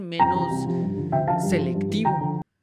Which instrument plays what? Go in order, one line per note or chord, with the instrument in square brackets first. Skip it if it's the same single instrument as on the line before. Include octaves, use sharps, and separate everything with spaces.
[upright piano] F2 G5 A#5
C3 E3
C2
C3 F3
G2
D3 F3
D2 E5 G5
D3 F3 F5 A5
G2
F3
G2
E3
D2 G5 A#5
D3 F3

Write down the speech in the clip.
menos selectivo.